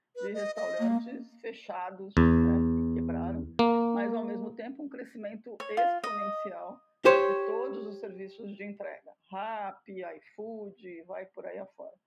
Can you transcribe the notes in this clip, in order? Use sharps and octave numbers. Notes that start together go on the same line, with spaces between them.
B4
D#5
D#5
A#3
E2
A#3
C#5
F4
D#5
G4 C5 C#5